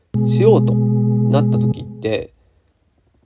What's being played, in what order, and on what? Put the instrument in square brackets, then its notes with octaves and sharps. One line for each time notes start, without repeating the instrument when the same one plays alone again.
[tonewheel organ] B2 G#3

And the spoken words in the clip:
しようとなった時って、